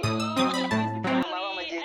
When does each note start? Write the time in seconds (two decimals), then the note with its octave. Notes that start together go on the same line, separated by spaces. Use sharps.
0.03 A2 D#6
0.20 E6
0.36 F#3 C4 D#6
0.54 B5
0.71 A2 A5
1.04 F#3 C4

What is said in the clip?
oh serius sekali Ada mama sama Jeje.